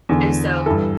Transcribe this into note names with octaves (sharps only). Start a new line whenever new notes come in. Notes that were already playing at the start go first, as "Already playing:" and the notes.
E2 D3
G2 E3 A4